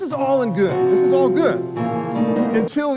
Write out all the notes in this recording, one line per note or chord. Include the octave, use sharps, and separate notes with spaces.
C#3
C3 F3 G#3 F#4
C#3 E3 F3 A#3
G3 A3 A#3 C#4 D#4
D#3 G3 A#3 B3 D#4 C5
A#4